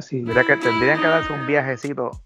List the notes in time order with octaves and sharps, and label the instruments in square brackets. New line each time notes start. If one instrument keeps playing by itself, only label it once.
[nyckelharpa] E4
E4
D#4